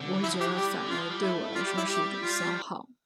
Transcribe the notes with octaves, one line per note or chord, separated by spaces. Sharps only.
D3
E3
F3 E4
E3 G4
G3 G4
D3
E3 F4
F3
G3
A3 E4
G3 F4
G4
E4
G4
F4